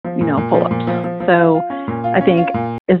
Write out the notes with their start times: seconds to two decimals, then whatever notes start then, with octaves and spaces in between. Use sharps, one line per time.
0.05 F3
0.21 A#2
0.37 A#2
0.54 F3
0.71 A#2
0.87 F3
1.04 F3
1.20 F3
1.37 F4
1.54 F4
1.70 C#4
1.88 A#2
2.04 F4
2.21 C#4
2.37 F4
2.54 A#2